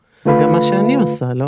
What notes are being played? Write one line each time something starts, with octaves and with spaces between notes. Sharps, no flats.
D3 A3 F4 B4 F5 B5